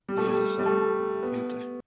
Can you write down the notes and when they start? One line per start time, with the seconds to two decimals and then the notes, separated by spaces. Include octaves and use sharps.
0.09 G3
0.17 A3
0.27 G3
0.59 G3
0.66 A3
1.23 B3